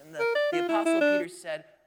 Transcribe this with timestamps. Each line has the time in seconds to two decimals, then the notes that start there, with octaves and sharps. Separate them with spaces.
0.19 A#4
0.35 D5
0.52 F4
0.69 E4
0.85 E4
1.01 D4